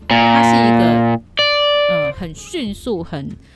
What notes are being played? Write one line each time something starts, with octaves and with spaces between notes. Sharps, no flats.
A#2
D5